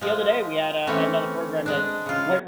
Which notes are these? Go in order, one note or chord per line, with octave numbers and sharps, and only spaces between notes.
F3 G#3
E3 A3 C4 C#4
G#3 D4
C#3 F4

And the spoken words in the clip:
the other day, we had uh, another program that went